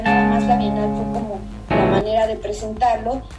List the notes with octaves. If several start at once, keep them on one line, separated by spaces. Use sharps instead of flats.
C#3 G#3 A5
A#2 D3 E3 F#3 G#3 A3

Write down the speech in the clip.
nada más la Bienal fue como la manera de presentarlo